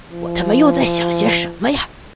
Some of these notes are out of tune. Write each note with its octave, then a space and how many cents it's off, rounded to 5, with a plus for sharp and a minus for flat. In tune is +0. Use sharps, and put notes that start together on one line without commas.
F3 -35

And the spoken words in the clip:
我他妈又在想些什么呀？